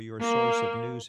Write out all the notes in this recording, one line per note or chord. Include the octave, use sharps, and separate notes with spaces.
A#3